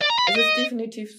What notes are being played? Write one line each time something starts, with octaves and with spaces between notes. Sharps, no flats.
D5
A#5
B5
F5
D#5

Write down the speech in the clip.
es ist definitiv